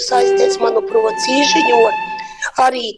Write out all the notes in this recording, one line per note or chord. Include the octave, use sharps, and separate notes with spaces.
G4
A5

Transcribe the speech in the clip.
saistīts, manuprāt, cīži, jo Arī